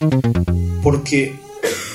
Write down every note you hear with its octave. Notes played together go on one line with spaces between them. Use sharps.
D#3
C3
A#2
F2
F2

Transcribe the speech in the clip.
Porque